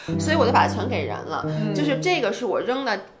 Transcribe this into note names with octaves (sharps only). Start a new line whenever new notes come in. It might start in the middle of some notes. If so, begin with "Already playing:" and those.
G2 E3
D#3